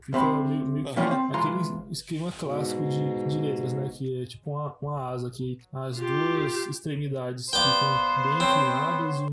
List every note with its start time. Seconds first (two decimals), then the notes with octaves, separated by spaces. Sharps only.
0.13 C2 C3 C4 B5
0.96 F3 G3 A#3 C#4 F4
1.11 C4
1.34 C2 E3 G#3 F4 A#5 C6
2.36 G#2 B2
5.95 F4 G4
7.53 B3 B4 C5 D5 F5 G5 D6
8.40 C4 C#5 G5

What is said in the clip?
Fica meio, meio que um- Aham. aquele esquema clássico de, de letras, né? Que é tipo uma, uma asa, que as duas extremidades ficam bem inclinadas e o